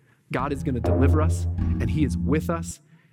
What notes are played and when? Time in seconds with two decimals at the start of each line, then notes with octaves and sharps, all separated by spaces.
0.39 E2
0.84 F2
1.58 D#2 F3